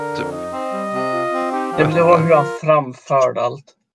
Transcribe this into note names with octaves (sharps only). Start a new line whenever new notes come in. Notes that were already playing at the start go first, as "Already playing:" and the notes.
Already playing: D3 A#4
F2
D#4 D#5
C4
G3
C3
F4
C4
D#4 G4
F3
G2 F4
F3
A#4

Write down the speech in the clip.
typ... det, det var hur han framförde allt.